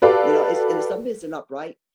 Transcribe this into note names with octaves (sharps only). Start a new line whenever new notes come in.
F#4 G4 A4 B4 D5 F5